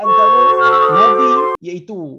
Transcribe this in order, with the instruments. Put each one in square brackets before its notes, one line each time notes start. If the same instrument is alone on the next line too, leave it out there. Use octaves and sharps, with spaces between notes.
[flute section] F#4 A4 C5 C#6
F6
E6
D#6
D6
C6